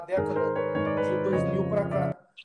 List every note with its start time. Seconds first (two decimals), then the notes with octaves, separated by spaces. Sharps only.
0.17 G#2 D#3 G#4 A#4
0.36 A#4 C5
0.56 B4 C#5
0.75 G#2 D#3 C#5
0.86 D5
0.97 B4 C#5
1.33 F2 C#3 F3 C#5 D#5
1.91 C#3 F3 D5 E5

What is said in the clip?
década de 2000 para cá.